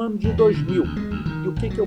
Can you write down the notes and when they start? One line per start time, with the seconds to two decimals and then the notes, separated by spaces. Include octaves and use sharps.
0.24 E2
0.38 E3
0.54 D3
0.68 C3
0.84 D2
0.96 G#3
1.11 D2
1.26 D#3
1.56 A#1
1.70 F#3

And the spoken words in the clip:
ano de 2000, e o que, que eu